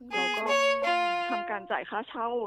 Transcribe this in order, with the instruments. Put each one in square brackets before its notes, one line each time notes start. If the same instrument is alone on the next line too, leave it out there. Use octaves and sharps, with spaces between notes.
[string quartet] G#4
C#5
F4